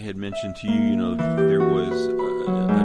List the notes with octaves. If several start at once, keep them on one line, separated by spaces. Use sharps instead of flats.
E5
A#3
E3
G4
F#4
B4
B5
F#3
G#2